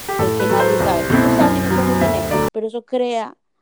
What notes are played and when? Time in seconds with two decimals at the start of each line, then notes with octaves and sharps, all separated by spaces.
0.09 G4
0.19 A2 A4
0.40 B4
0.49 F#3 A3
0.60 C5
0.80 C2
1.10 B2 A3 C4 E4
1.41 F#2
1.71 F#3 B3
2.01 D2 E5
2.31 D3 F#3 A3 D5